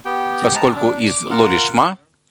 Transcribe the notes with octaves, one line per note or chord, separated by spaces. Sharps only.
B3 G4 G5
A5 A#5
D4
D6
F4 A#4 F#5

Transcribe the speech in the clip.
поскольку из лолишма